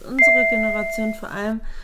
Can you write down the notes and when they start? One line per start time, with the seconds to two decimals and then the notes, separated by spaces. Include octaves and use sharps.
0.19 E5 C7